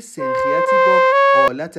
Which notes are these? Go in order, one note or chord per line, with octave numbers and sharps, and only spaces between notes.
C5
C5
C#5